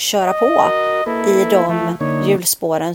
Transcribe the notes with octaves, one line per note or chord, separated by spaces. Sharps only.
D#5
F#4 A#4
A#3 E4 A4 B4
F3 A3
D3 A#3 D#4 C#5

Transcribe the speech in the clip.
köra på i de hjulspåren